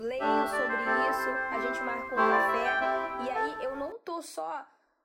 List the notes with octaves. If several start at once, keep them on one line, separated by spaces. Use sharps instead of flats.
A3 D4 G4 E5
D5
C5
C4 E4 G4 A4
C5
C5
C4 E4 G4
A3 E4 G4 C5
D5
E5
G5
C4 E4 G4 E5
A4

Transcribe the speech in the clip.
Leio sobre isso, a gente marca um café. E aí eu não tô só